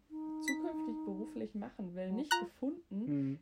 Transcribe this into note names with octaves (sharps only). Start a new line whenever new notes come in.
D#4
B6
F#3
F4 A#5 F#6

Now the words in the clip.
zukünftig beruflich machen will, nicht gefunden, Mhm.